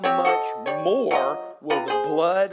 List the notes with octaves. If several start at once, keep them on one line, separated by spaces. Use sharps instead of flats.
C4 G4 C#5
F#4 A4 D5 D#5
G3 C#5
F#3 F4 D#5
C3 F4 B4 A#5
G#4 C5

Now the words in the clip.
much more will the blood